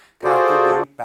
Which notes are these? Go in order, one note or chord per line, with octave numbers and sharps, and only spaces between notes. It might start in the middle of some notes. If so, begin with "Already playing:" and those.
F4 F#4 G#4 A4 C5 D5